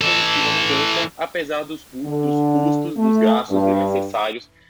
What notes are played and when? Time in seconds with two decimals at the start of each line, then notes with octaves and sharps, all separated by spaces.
0.01 E3 A4
2.05 D3
2.97 A3
3.50 G2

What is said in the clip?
positiva a mudança, apesar dos, dos custos, dos gastos desnecessários